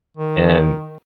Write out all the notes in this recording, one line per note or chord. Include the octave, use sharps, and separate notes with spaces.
D#3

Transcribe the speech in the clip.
And,